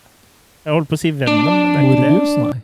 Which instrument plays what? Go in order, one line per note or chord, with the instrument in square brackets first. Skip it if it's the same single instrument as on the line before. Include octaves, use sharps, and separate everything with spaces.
[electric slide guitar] D4